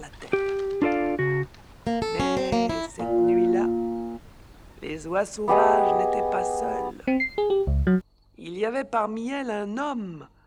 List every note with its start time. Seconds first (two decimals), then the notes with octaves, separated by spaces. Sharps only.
0.33 G4
0.82 D4 F4 A4 D5 F5
1.19 C#3 F#4
1.87 A#3
2.02 A4
2.20 C#4
2.37 C4
2.52 A#3
2.69 E4
2.99 A#2
5.48 B3 G4 G#4 D#5
7.07 C4
7.20 C7
7.38 G#4
7.50 G4
7.67 C#2
7.87 F#3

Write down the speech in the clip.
la terre. Mais cette nuit-là, les oies sauvages n'étaient pas seules. Il y avait parmi elles un homme,